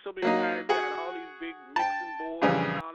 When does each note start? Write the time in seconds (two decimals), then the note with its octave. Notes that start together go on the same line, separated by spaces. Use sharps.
0.22 F#3 A#3 D#4
0.69 F#4 G#4 F#5
1.76 G5 A5
2.42 A#1 F2 C#3 E3 G3